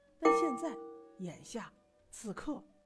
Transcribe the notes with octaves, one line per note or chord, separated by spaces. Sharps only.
E4 A#4 G5 D6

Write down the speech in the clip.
但现在，眼下，此刻，